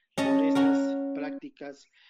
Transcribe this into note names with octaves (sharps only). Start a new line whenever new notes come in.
C#4 D#5 A5
C#4 F#4 A#4